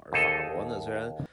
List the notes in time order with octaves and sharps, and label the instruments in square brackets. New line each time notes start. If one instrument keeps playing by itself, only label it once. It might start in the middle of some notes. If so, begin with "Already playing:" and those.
[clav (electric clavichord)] D#2 D#4 G#4 A4 C#5 D#5